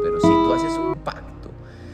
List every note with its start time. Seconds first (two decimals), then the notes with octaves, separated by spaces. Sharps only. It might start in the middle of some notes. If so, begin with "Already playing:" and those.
Already playing: G#4
0.23 E4
0.79 F#4